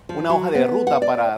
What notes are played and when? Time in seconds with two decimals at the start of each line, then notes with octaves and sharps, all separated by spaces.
0.09 F3
0.30 F#3
0.55 B3
0.87 F#5
1.02 D5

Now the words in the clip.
una hoja de ruta para